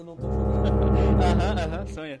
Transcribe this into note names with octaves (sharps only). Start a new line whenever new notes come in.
C2 G#2